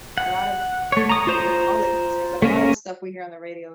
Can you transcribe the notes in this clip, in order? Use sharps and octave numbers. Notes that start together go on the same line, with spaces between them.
F#5
A3 C#5
A#5 D#6
F4 C5 A#5
A3 A#3 C#4 A#4